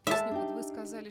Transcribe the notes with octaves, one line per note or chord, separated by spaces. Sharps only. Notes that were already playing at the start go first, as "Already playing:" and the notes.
G#3 E5 A5
D4 D#4 G4